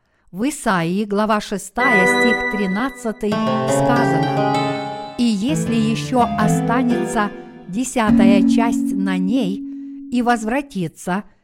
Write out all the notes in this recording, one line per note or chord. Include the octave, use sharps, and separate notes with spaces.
E2 G3 B3 B6
A3
C3
C#3
G4
G5
G#3
A4
E3 A3
D3
D2 G#3 F5
E3 B3 C4 A4
G3 A#3 B3 F4
A#3 C#4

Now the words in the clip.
В Исаии, глава 6, стих 13 сказано «И если еще останется десятая часть на ней и возвратится,